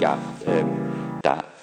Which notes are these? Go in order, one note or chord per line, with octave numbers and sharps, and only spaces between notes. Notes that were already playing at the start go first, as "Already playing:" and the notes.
Already playing: C#3 E3 G3 A#3
C#3 E3 G3 A#3